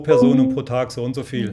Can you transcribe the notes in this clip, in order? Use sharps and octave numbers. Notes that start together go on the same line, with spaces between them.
B4
B3
C4